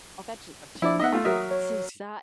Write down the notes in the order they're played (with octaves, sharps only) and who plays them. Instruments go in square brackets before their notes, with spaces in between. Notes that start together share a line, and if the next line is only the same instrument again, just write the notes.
[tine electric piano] F3 D4 [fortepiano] E4 D5
[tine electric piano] B3 D#4 [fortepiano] D#5 E5 F#5
[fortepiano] A3 F4
[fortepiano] F#3 A#4 E5 [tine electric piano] D#6
[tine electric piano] C#5